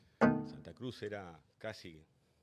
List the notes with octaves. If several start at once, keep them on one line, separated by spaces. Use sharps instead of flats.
D2 D#3 B3